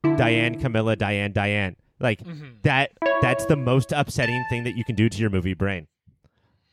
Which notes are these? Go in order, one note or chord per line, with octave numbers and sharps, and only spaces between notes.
D3 E4
E4 C#5
A5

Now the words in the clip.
Diane, Camilla, Diane, Diane. Like Mhm. that. That's the most upsetting thing that you can do to your movie brain.